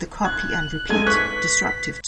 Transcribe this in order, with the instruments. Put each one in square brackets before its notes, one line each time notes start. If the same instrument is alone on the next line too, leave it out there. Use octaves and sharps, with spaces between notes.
[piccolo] F#6 [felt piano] G#6
[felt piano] G#3 A4 G#6 [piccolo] G#5
[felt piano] B4 C#6 F#6 [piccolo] B6